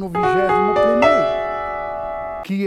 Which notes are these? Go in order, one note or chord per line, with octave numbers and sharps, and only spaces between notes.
G#4
F#4
G#4
D5
E5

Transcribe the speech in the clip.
no vigésimo primeiro, que